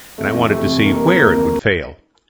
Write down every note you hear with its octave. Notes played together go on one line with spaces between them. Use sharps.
F2 A3
E3
C3 A3
F2
F2 A#3
F2
F2 A#3
F2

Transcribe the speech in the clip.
and I wanted to see where it would fail.